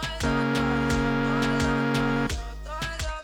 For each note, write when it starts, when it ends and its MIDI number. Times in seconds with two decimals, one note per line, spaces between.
0.23 2.26 49
0.23 2.26 58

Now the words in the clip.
eso, todo eso, todo eso, todo eso, todo eso,